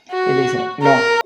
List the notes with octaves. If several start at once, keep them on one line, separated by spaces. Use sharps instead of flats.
F#4
A#4